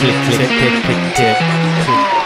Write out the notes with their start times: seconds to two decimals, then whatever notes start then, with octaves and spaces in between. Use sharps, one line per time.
0.01 C#3
0.50 A#3
0.84 F2
1.16 F#5
1.40 E3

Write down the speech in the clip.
click, click, click, click, click.